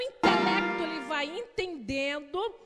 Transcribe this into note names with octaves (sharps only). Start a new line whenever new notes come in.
G3 A#3 F4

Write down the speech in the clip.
intelecto ele vai entendendo